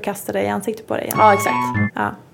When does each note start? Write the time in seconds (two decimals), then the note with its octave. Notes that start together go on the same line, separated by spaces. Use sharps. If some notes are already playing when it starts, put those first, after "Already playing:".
1.14 C#2 G#2 C#6
1.48 B2 A5 B5
1.74 B1 G#2 A6 C7